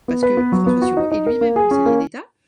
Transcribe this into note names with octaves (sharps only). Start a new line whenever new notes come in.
B3
B4
B3
F#3
B3
F#4
D#4
D#4
A#4
A#3
G#4
C#4
A#3